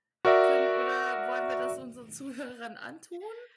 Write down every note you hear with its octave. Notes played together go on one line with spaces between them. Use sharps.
F#4 A#4 D5 E5